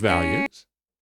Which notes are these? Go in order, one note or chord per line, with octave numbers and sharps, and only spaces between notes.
C#4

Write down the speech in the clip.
values,